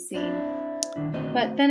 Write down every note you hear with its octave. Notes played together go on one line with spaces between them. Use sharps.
C4 D4 E4
D#3 D4 E4
A3 C4 F#4 C5 D#5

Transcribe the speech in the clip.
scene but then